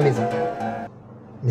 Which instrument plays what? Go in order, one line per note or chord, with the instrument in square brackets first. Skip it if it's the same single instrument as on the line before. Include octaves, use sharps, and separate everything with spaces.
[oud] F3 A3 [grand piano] G5
[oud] E3 G3
[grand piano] F5
[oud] C#3 E3
[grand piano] F5
[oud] A2 [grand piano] G5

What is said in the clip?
maison. Mais